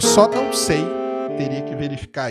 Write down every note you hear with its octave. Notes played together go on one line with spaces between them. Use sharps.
E3 A#3 G#4 A#4
A3 C4 G4
D3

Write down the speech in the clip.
só não sei, teria que verificar